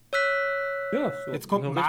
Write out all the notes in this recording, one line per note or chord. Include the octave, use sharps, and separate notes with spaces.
C#5 E6 F#6 B6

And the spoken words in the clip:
Ja, so. Jetzt kommt so richtig.